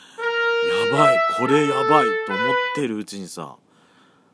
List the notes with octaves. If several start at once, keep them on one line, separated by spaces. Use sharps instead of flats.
A#4
E5
A4
B4